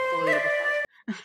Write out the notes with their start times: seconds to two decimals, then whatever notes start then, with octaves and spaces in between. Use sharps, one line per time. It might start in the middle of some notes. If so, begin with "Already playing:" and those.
Already playing: C5
0.27 E5
0.33 D5